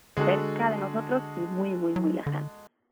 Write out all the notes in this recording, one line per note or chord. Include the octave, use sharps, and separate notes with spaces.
D3 G#3 D4 F#4 A4
F#3
D3